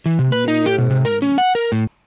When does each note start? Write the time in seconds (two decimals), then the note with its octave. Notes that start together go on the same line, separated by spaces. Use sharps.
0.06 E3
0.19 C3
0.32 B4
0.48 D#4
0.66 G4
0.78 B2
0.90 C3
1.05 A#4
1.22 C#4
1.38 F#5
1.55 A#4
1.72 A2